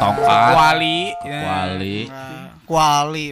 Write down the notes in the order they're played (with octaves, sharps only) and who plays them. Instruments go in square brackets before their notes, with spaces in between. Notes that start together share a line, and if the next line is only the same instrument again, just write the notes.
[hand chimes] A4 F5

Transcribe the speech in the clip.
tongkat. Kuali. Ke kuali. Nah, kuali.